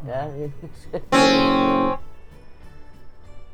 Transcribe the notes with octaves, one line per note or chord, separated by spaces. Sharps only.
F#1 C4 C#4